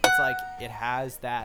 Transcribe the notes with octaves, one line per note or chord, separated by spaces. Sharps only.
F#5